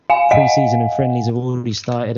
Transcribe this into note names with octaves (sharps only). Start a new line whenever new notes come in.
F5 G#5
D#5 F#5